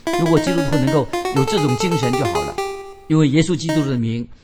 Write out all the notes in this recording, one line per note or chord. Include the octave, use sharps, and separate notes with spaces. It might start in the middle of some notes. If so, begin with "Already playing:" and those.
E4
F4
E4
D#4
C#4
C#4
D4
D#4
F4
F#4
A4
A4
G#4
G#4
A4
A4
G#4
G4
F4
G#4
G4
D#4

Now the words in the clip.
如果基督徒能够有这种精神就好了，因为耶稣基督的名